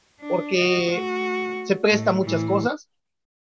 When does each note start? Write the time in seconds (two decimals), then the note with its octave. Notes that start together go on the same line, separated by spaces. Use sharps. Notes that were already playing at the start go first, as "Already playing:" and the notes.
0.20 D4
0.57 F#4 D#5
0.91 A3 F#4
1.85 A2 A3
2.24 A2 E3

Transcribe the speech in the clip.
porque se presta muchas cosas.